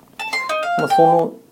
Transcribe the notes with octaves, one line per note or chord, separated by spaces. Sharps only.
A5
C6
D#4
F5
F6
G5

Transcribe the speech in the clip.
まあ、その